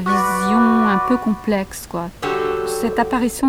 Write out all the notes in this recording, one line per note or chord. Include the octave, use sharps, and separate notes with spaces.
F#4 B4 D5
D3 F#3 G3 F#4 G4 A4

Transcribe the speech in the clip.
vision un peu complexe, quoi. Cette apparition